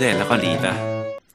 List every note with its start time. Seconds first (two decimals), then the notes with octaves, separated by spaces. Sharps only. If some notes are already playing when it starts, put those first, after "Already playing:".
Already playing: B4
0.12 D3
0.31 B2 C#5
0.45 A2
0.53 C#3
0.58 B2
0.71 A2 C#5